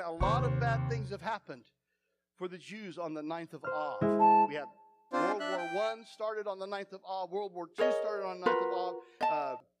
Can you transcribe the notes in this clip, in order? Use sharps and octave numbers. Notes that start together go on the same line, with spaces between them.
D#2 C3 C5 C#6
C5 F6
G#3 E4
A5
C4 D4 F4 C5
D4 E5 F#6
G5
G#4 A#4 C#5 D#5
F4 F#4 A#4 B4
D#5 A5